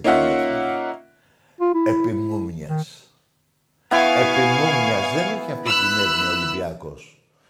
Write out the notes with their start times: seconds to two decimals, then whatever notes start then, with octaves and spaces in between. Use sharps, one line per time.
0.04 A#3 C#4 D#4 F4 E5 F#5
1.60 F4
1.75 E4
2.12 E4
2.68 D#3
3.91 B3 E4 F5 G#5 C#6
5.66 B5 E6 F#6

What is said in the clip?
την εύνοια. Επιμούμιας. Επιμούμιας δεν έχει αυτή την εύνοια ο Ολυμπιακός.